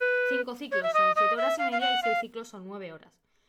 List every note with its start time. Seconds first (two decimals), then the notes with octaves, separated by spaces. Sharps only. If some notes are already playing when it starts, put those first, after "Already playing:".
Already playing: B4
0.71 C#5
0.83 E5
0.94 D#5
1.16 D#5
1.37 E5
1.58 F5
1.72 F5
1.80 F#5
2.02 F5